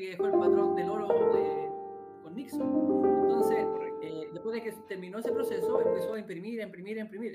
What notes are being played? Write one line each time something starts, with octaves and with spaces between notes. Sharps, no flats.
G4
F4
G4
A#4
A4
G4
D4
C4
D#4
G4
G4
G4
A4
A#4
A4
A4
A#4
C5